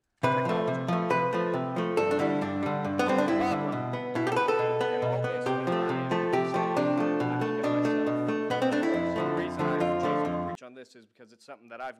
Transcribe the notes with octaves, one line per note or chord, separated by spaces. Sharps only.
C3 B4
F3 A3
C3
F3 A3
C3 B4
F3 A3
C3
F3 A3
G2 A4
D4
D3 G3 E4
G2 D4
D3 G3
G2
B3
D3 G3 C4
D4
G2 E4
D3 G3
B2
B3
B2 E4
G4
A4
B3 B4
A4
B2
B3
B2
B3
C3 G4
F3
A3
C3
F3 A3
C3 G4
F3 A3
C3 D4
F3 A3
B2
A3
B2 D4
A3
B2
A3
B2 B3
C4
A3 D4
E4
F2
D3 F3 A3
F2
D3 F3 A3
F2 F4
D3 F3 A3
F2